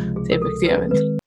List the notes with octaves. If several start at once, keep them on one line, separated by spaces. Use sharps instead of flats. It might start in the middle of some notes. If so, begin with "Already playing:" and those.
Already playing: C#2 C3 F3 G#3
G#4
A#4
A4
B4
D#3 G#3 C4 B4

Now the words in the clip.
Sí, efectivamente.